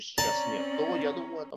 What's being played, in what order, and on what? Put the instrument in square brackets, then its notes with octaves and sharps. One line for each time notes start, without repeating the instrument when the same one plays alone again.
[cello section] C4 C#4 [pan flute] D5 [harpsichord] A5 [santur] A#5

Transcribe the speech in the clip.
сейчас нет, то, я думаю, это